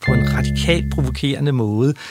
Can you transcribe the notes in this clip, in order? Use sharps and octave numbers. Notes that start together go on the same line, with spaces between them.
C#2 A6 C7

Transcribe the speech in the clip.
på en radikalt provokerende måde,